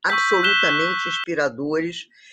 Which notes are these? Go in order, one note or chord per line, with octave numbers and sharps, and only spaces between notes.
C#6 E6 G6 B6
F#6 B6 E7 G7